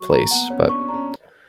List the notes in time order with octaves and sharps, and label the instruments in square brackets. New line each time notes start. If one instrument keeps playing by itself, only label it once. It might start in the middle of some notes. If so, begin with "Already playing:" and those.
Already playing: [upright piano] F#3 [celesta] C#6
[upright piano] A#3 [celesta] A#5
[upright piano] B3 [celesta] F#5
[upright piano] C#4 [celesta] C#5
[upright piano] D4 [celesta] C#6
[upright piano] C#4
[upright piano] D4 [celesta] A#5
[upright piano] C#4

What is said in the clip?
place, but